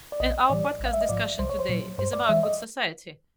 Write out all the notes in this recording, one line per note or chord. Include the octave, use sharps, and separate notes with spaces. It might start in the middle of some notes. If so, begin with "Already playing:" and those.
D5
A#1 D#5
A2 E3 G3 D5
A1
F5
E5
D#5
G#2 F3 D5
C2 C5
C#5
C5
A#2 F#3
G2 C5
D5
E3 G#3 E5
D#5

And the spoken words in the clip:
and our podcast discussion today is about good society,